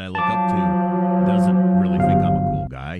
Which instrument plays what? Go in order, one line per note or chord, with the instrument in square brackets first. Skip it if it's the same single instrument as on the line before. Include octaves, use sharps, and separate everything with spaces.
[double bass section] F3 F#3 [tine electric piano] A5 D6
[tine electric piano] G1 F5